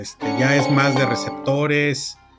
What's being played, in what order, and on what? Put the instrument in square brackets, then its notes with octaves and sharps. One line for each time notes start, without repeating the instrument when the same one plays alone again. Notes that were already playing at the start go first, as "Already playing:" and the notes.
[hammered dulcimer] D3 A#5 [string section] C#4 C#7
[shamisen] F3 G#3 C4
[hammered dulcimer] G3 [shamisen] C4